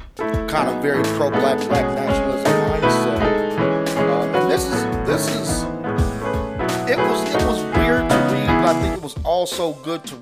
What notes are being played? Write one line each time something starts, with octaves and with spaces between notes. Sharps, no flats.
A3 E4 A4
F#3 B3 D#4 G#4
A2 E3 A3 E4 A4
G#3 B3 D#4 A4
B2 G#3 C#4 G#4
G#3 C#4 G#4
D#3 G#3 D#4 A4
B2 A3 E4 B4
G#3 D#4 A4
E3 G#3 C#4
E3 G#3 C#4 G#4
F#3 C#4 F#4 B4
A2 F#3 B3 F#4 A4
D#3 A3 C#4 E4 A4
E3 B3 D#4
A2 G#3 B3
A3 C#4 G#4 B4
B2 F#3 B3 E4
F#3 A3 E4 G#4 B4
A3 D#4 F#4
E3 B3 E4 G#4
C#3 G#3 B3 D#4
E3 B3 E4 G#4